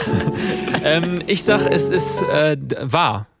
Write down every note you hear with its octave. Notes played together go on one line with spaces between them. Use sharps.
D2 C#3 F3 A3 A4
F#4
F#2 C#3 G#3 C#4 F#4
A4
G#4
A4
B4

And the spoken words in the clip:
ähm, ich sag, es ist äh, wahr.